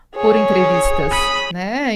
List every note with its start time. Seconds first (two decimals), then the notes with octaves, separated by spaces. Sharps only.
0.16 G#4 C#5
1.11 B5 D#6